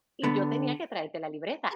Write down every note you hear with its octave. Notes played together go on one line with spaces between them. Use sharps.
D3 B3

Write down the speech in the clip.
y yo tenía que traerte la libreta.